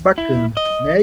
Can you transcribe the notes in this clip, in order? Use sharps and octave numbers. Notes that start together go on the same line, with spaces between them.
E4
D#5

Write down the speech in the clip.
bacana, né?